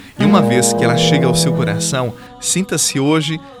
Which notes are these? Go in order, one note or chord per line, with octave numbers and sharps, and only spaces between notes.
A#2 G#3
E3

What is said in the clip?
E uma vez que ela chega ao seu coração, sinta-se hoje